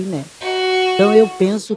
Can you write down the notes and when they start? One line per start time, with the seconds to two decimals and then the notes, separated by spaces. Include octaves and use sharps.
0.41 F#4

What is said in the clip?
INEP. Então, eu penso